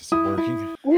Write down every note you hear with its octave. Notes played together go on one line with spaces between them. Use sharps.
E4 D#6
E4